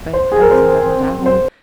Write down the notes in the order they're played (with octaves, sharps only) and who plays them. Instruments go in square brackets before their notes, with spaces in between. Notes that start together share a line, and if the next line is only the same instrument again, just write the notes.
[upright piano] C5
G#4
A#4
[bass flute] C4 [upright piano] C5
[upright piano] C5